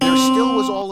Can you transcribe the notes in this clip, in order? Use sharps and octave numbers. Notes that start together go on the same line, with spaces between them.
C4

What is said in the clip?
there still was all